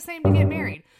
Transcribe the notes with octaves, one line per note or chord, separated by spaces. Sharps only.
G2